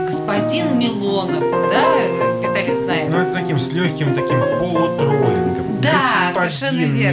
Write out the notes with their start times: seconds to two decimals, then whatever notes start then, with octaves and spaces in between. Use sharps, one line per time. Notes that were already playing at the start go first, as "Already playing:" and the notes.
Already playing: F#4
0.13 D#3
0.36 A#2 D#4
0.60 F3
0.82 C3
1.06 F3
1.29 C3 F4
1.41 A#4
1.52 F3 C5
1.63 C5
1.75 C3 A#4
1.83 C5
1.93 A#4
1.98 F3
2.21 A#2 C5
2.44 F3 C5
2.67 C3 A#4
2.90 D#3
3.14 C3 F#4
3.36 F3
3.60 C3
3.84 D#3
4.06 C3 F4
4.18 C5
4.30 D#3 C5
4.41 C#5
4.52 A#2 C5
4.75 F3 C5
4.98 A#2 A#4
5.10 G#4
5.21 F3 F#4
5.34 F#4
5.45 C3
5.68 D#3
5.92 C3
6.14 F3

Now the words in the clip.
Господин Милонов, да, э, Виталий знает. Ну, это таким с легким таким полутроллингом. Да, Господин совершенно верно.